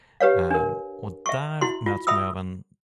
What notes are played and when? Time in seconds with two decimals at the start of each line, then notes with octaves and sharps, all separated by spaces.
0.20 G4 B4 C#5 F5
0.51 D4 A#4
1.26 E5 C#6
1.61 E4 F#4 C6
1.86 F4
2.07 E5 B5 D#6 E6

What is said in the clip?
Ehm, och där möts man ju av en